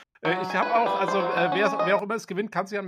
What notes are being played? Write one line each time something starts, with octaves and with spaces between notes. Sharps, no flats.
F#3
G#5
B4
B4
G3
C5
F#3
F#5
C#4
D#5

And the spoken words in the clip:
äh, ich habe auch, also äh, wer, wer, auch immer es gewinnt, kann sich an